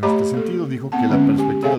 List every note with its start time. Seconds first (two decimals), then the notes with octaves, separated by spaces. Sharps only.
0.03 A3 G4 C#5 D#5 A#5 B5
0.34 A#3 A4
0.92 B3 C4 F#5 A5
1.09 D3 G#3 A#3 C#4 B4
1.38 G4 G#5
1.63 G#4 A4 C#5 E5 F5 G#5